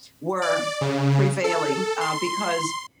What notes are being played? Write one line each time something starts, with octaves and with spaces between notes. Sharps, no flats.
D5
C#3
A4
C6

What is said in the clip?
were prevailing uh, because